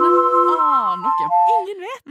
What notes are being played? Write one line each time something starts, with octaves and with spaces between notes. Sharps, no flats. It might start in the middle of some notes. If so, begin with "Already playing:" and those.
Already playing: F4 B4 C6 E6
A5 C6
F5 A5